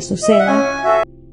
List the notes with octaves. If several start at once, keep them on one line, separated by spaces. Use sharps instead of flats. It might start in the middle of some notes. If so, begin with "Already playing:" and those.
D#5
E5
F#5
C#4 G#5
F#4 A4 E5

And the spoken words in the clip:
suceda.